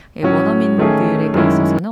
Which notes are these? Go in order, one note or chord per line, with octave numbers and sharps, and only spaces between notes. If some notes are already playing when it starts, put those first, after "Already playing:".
A2 F#3 C#4
D#3 A3 C#4 G#4
F#2 D#3 G#3 C#4 E4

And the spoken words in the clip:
예, 원어민들에게 있어서는